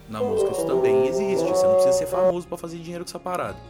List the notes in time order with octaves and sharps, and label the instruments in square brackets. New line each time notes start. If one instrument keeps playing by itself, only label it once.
[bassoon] B3
A3
G3
F#3
E3
C3
C3
C3
E3
F#3
F#3